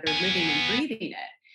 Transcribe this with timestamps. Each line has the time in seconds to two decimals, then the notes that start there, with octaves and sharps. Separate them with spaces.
0.08 B3 G#5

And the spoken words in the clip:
they're living and breathing it.